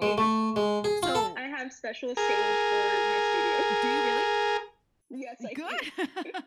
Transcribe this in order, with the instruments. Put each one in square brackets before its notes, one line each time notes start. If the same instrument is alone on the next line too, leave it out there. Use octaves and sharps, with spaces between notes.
[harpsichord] G#3
A3
G#3
G#4
F4
A4
[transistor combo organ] G#4 A#4